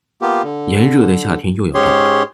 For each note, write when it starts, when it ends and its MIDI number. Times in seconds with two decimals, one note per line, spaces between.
0.22 0.42 58
0.22 0.42 59
0.22 0.42 65
0.22 0.42 67
0.43 1.39 50
1.74 2.23 44
1.74 2.23 61
1.74 2.23 67
1.74 2.23 68
1.74 2.23 73
1.74 2.23 84